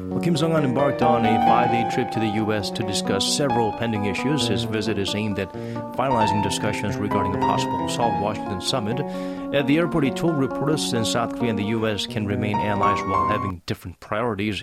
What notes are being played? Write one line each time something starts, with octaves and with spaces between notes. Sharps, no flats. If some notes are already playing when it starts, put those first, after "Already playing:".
Already playing: F#2
F#3
F#3
D#3
F3 D5
A#3 G5
D#4 F#5
G5
F3 G#5
F3
F3
D#4
F3
F#3
F#3
B3
F#3
D4 G#5
D4
B3
B3
A#2
A3
F3
D4
D4
A#2
D4
D4
A#5
E3 A5
C3
C3
C3
G#3 B5
C3
A#5
C3
E3
A#3 G#5
C#4
F4
F#3
F#3
C#4
C#4
A#3
F4
F#3
F4
C#4
F#3
C#4
C#4
A#3
A#3
A#3
B2
B2
B2 A#5
G3
C#6
D4
C6
B2